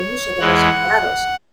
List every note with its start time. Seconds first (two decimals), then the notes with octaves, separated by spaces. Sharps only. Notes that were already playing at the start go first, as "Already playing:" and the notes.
Already playing: C#5
0.40 E2 E3 G#3 F#5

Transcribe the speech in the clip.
uso de los empleados,